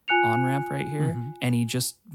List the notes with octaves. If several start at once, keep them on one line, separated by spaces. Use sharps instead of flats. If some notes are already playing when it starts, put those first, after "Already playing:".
F4 G#5 F#6 C#7 F7